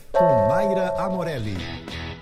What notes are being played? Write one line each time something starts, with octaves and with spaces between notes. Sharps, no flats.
C5 C#5 E5 A5